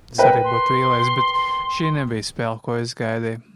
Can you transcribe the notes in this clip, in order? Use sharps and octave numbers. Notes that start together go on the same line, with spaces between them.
A#4 B4 G5
C6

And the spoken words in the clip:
Tas Jā. arī būtu vīlies, bet šī nebija spēle, ko es gaidīju.